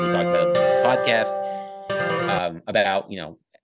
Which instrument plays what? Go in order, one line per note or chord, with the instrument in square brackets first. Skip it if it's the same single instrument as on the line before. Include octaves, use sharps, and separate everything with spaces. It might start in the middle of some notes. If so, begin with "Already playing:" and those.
Already playing: [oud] F3
G3
G3
F3
E3
F3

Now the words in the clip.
We talked about it on this podcast um, about you know